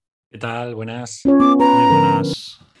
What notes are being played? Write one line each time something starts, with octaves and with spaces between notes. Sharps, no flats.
C#4 F4 C#5
B3 D6
B4 A#5
D3 F3 A#4